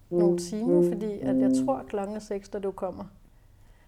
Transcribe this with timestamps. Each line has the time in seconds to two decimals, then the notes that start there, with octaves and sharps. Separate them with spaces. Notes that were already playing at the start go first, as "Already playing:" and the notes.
0.11 F3
0.66 F3
1.22 C3